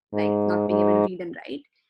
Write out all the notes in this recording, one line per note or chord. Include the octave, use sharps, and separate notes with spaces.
G#2
G#2